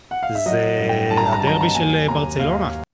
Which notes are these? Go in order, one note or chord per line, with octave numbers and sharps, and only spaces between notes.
F#5
F5
E5
F#3 D#5
G2
G5
G2 A5
A#5
A5
A#5
A5
F#3 A#5
A5
A#5
A5
D#2 G#5
D#2 A#5
D#2 F5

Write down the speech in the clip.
זה הדרבי של אה, ברצלונה.